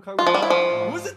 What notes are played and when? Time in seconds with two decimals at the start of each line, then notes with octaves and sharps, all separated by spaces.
0.19 F4
0.27 F3
0.34 G3
0.42 E4
0.50 F3